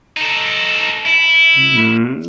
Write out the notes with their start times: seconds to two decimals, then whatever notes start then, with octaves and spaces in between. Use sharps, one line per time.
0.17 D#4 A4
1.05 E4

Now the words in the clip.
Mm,